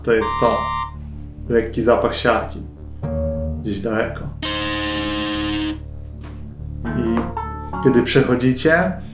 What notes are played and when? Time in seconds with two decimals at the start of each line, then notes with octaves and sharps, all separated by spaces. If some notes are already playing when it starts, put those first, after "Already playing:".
0.21 A#5 C6 D6
3.03 D#2 D3 D#3 A#3 C#5
4.43 D#4 C5
6.85 A#2 D3 D#3 G#3 A3
7.06 F3 A#3
7.37 A4
7.73 F#3 C#4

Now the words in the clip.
to jest to. Lekki zapach siarki. Gdzieś daleko. I kiedy przechodzicie